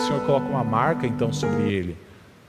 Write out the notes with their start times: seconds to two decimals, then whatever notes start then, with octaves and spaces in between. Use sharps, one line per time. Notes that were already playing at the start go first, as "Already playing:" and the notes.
Already playing: B3 A4 B4
0.10 G3
0.29 D3
0.49 D3
0.67 B3
0.86 G3
1.05 D3
1.24 D3
1.43 A#3 G#4 A#4